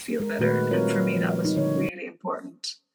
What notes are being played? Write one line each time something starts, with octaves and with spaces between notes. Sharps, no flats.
G#3 A#4
A#2 D#3 A3 F#4 B4
G3 C4 F4 A#4 C#5
F3 G3
D#4
D3 C#5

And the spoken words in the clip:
feel better. And for me, that was really important.